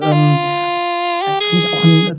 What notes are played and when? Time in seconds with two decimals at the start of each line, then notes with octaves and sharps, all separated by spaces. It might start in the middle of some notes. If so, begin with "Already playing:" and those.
0.02 G4
0.12 F4
1.22 G4
1.41 G#4